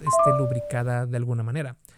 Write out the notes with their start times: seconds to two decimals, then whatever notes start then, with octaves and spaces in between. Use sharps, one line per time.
0.07 C6
0.13 E5
0.19 D6
0.25 D5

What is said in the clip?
esté lubricada de alguna manera.